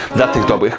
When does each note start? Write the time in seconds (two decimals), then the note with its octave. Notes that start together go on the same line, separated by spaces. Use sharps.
0.10 C#2 C#4
0.26 E4
0.30 F4
0.40 C3 D#3